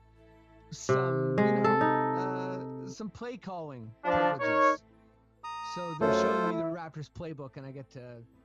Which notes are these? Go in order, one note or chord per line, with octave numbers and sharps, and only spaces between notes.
C3
G#3
A4
D#4
F3 D4
D#4 A#4 C#5
A#5 D#6
F#2 A3 F4 A4 C5
E4